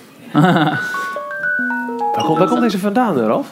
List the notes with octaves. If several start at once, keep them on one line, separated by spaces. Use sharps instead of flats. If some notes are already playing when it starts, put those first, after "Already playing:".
F#6
C#6
D5
G6
F#6
B3
A#5
A#4
G#5
D#4
E6
E4